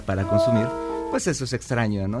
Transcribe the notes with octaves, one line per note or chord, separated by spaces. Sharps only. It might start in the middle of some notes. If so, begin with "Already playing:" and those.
E4
A#4
A4